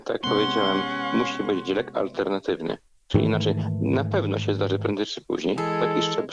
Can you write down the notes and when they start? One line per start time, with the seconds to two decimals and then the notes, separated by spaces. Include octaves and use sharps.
0.24 C3 G#3 B3 C#4 F#5 C6
3.14 G#2 D#3 E3 A3
5.58 E3 G#3 G#4 A4